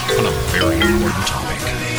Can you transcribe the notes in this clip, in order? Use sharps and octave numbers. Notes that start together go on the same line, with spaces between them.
G4 A4 B4
E4 C#5 D#5
G#3 F4 A#6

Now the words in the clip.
on a very important topic.